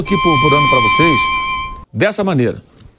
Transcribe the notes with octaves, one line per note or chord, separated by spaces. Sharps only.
C6 D7